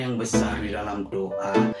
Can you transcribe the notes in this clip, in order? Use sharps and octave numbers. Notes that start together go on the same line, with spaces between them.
C#2 B2 A3 E4 B4
B2 A3 E4 A4